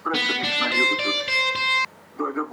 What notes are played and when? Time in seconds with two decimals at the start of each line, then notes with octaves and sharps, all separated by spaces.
0.14 B3
0.44 D4
0.72 C5
0.99 D5
1.28 C5
1.56 C5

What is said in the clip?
преседник на Југотурс. Дојдев